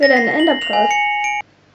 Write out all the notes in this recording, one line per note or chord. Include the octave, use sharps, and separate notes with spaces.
A#6
C7
F#7
F7
G#5
C#7
D7